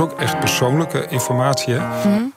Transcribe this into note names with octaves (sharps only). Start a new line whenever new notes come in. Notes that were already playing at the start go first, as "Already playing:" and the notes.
Already playing: C#3 C#4 D#4 F4 C5 D#5 F5
F3
D#3
C#3
F3 A#3 C#4 G#4
G3 C4 D#4 A#4
A#2 D#4 A#4 D#5